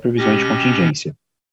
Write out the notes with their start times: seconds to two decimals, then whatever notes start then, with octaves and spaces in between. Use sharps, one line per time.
0.18 B2 C#4 G4 A#6